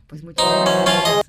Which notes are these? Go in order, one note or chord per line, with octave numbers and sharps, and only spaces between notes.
E3 F#3 D#4 C5
C#4
E3 F3 C#4 F4
G#3 D#5